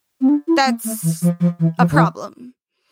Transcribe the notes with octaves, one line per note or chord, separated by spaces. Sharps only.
C4
D4
E4
A#3
A3
E3
F3
F3
E3
F3
D3
E3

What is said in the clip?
that's a problem.